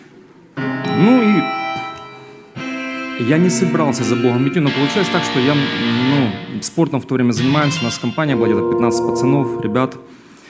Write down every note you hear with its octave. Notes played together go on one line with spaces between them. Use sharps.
C3 G#3
E4 G5
C4 E4 C5
C3 A#3 E4
C4 F4
A#3 D4
E3
C5
F5
E2 A#2 F4 A#4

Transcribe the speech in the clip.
Ну и я не собирался за Богом идти, но получилось так, что я, ну, спортом в то время занимаемся, у нас компания была где-то 15 пацанов, ребят,